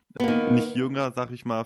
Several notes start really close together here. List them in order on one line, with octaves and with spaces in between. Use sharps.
B3 A#3 D#3